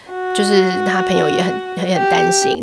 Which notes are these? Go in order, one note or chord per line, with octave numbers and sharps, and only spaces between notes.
F#4
G4